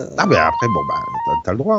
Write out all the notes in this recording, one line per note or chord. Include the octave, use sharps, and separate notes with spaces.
D6
C6
A#5
C6
A5
A#5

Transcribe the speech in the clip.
euh, ah, ben après, bon, bah, t'as le droit.